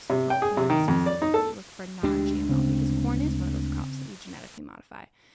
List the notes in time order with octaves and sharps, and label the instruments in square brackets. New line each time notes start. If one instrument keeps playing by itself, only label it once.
[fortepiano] C3
G5
G#4
C3
D#3
F2
D5
D#4
A4
[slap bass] D2 G#3 D4 [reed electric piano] G4
[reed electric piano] C#3 C4